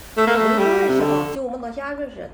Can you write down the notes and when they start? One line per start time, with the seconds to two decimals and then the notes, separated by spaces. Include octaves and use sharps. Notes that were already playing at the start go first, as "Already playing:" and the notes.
0.17 A3
0.27 A#3
0.36 A3
0.59 G3
0.89 C3
1.00 D3